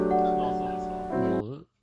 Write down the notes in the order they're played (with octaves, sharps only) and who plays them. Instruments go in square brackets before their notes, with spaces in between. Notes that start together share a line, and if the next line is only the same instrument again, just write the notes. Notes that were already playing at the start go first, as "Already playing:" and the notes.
Already playing: [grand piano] F#3 A3 D4 G4
[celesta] D5 F#5
[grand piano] F#3 C4 E4